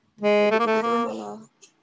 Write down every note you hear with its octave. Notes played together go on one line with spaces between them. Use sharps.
G#3
A3
A#3
A3
A#3